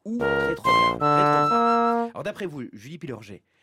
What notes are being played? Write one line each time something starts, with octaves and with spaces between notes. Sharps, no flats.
C#2 A#4
A#1 C6
D3 E6
A#3